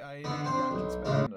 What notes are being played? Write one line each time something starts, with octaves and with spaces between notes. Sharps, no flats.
D3 B3 D4
C4 D4 C5
B1
A2 C#3 G#3 D4 F4